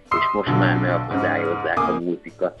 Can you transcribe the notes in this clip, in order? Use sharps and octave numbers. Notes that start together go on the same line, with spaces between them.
C6 D#6 E6 C7
B1 D3 F#3
G#2 C#3
C#2 A#3 G#5 D6 D#6